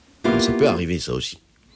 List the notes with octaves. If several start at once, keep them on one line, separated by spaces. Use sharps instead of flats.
A#3 B3 E4 F4 G4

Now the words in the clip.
Ah, ça peut arriver ça aussi.